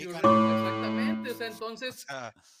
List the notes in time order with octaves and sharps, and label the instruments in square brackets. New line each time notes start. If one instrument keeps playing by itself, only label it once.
[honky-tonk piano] A2 [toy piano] C#5 C#6 D6